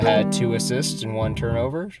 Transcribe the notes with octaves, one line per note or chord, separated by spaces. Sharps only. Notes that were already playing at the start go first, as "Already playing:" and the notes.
D#3 B3 D4 A#4 G#5
G3
G1 C#2 E3
F2 B2 D4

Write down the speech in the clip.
had two assists and one turnover.